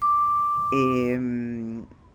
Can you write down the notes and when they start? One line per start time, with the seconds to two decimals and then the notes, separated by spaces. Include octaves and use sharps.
0.02 D6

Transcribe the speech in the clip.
Eh,